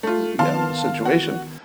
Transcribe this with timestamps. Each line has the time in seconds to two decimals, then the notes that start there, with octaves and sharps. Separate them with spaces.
0.03 A3 F4
0.39 D#3 B3 F5 A5 C6
1.05 F#4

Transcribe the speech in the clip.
you know, situation,